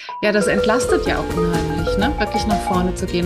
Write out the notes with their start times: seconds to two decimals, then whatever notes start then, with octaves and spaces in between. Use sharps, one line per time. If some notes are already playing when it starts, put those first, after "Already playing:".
0.09 B5
0.25 F4
0.41 B4
0.58 B4
0.73 B4
0.89 A4
1.06 D4
1.22 D4
1.37 A4
1.54 D4
1.70 D4
1.87 B4
2.02 G#5
2.18 G#5
2.34 G#5
2.51 F5
2.67 G#5